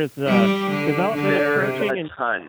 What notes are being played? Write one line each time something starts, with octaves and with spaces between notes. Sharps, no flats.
G3
D3
D3
C3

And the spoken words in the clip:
Is uh, development There's approaching a and ton.